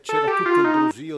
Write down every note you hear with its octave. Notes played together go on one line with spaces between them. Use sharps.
A4
G4
F4
D#4